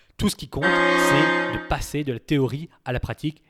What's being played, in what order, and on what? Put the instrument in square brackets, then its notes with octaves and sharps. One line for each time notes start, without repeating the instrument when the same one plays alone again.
[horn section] F3 C#4 D#4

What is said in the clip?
tout ce qui compte, c'est de passer de la théorie à la pratique.